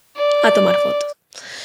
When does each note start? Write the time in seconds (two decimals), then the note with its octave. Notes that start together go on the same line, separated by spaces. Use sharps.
0.16 D5